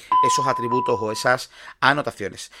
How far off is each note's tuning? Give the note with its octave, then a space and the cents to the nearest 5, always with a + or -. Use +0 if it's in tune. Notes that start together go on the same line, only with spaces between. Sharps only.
B5 +35
B5 +5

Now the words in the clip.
esos atributos o esas anotaciones.